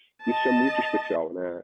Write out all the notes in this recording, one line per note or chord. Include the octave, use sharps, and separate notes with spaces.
D#5 A5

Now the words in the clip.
isso é muito especial, né?